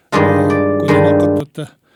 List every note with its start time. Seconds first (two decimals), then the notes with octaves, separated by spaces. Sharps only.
0.12 G2 D#3 G#3 D4 F4 D#5
0.50 D5
0.88 G2 D#3 G#3 D4 F4